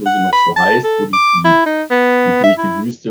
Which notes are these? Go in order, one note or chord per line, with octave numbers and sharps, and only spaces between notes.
F#5
B5
A5
A4
D6
E4
D#4
B3
E5
E4